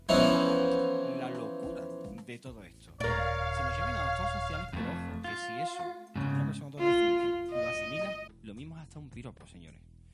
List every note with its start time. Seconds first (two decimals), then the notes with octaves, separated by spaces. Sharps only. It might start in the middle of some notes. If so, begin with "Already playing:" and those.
0.09 E3 F3 B3 C#4 D#4 E4
3.00 D#1 A#4 C#5 D5 F5
4.73 F2 A3
5.24 F4
6.15 G#2 C#3
6.79 F4
7.52 D#5